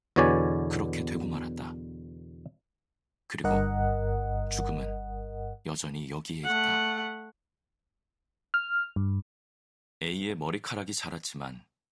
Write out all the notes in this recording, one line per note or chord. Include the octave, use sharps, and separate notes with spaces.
E2 B2 D3 C#5 D5 G#5
G1 G2 A#4 D#5 F#5
A3 F#5
F6
G2